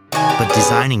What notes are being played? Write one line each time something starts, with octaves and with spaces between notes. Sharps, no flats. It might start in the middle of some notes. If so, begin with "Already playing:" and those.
D#3 F#3 D5 G#5
G4
B3 C#4 G#4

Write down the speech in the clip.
but designing